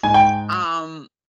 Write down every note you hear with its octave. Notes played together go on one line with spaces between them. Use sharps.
G#2 G#5
G5